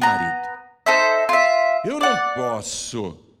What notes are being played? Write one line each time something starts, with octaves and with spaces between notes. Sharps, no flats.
B3 A#5
D#4 A4 C5 E5
F4 E5
D5 F#5